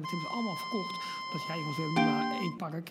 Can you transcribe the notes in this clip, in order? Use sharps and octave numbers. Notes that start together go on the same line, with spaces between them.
C6
A#3 D4 G4 F5 G5